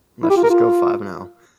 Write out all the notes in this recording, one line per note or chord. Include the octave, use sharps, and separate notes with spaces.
E4
G4
F4
A#4
F4